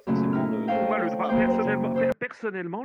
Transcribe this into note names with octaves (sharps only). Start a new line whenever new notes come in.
F#2 A#2 C#3 A3 C#4
D#4 E4 F6
A4 C5 C#5 D#5 F5 G5
F#2 A#3 C5 G5
C#3
C#3 C5 E6